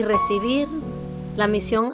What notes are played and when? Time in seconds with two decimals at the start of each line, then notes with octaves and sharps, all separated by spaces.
0.13 A#1 A#2 A#3 C#6
0.80 D2 D3 F#3 B3
1.46 C#2 C#3 F#3